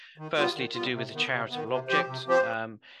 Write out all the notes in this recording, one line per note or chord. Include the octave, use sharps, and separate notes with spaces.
D#3
G3 B3 F4
D#3
G3 B3 F4
C3
D#3 B3
C3
D#3 B3
C3
F3 C4 G4 C5
C3
F3 C4 G4 C5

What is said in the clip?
firstly to do with the charitable object um,